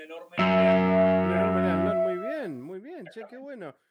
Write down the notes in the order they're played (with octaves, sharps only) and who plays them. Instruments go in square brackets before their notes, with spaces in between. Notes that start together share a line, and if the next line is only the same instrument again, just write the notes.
[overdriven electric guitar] F#2 [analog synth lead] E5